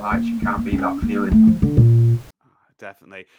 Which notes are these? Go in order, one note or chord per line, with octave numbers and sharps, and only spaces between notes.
A#3
A#3
A#3
C#4
A#3
A3
F3
D3
A#2